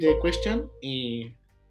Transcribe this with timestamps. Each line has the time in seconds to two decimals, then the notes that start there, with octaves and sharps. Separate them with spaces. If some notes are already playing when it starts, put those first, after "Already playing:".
0.07 A1 A#4 C5